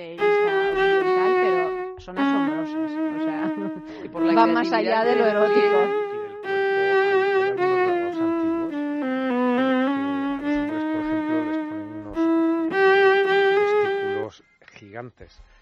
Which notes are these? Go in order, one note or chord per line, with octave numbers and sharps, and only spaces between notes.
G#4
G4
G4
F#4
C#4
D#4
E4
G#4
G4
F#4
F4
E4
D4
C4
B3
C4
C#4
D4
D#4
E4
G4
G4
G#4
G4